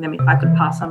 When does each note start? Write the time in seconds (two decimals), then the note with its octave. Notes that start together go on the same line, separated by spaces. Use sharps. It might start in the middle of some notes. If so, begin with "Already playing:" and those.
0.19 C3
0.31 C#3
0.43 E3